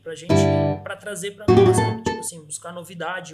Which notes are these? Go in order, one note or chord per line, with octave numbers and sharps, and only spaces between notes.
G2 D3 G3 E4
A2 F#3 F#4
G4
F#4
A4
A4